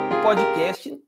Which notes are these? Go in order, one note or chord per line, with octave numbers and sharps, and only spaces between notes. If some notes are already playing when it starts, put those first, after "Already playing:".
Already playing: C#3 G#3 C4 D#4 G4 A#4
F4 G#4
G4 A#4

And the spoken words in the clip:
o podcast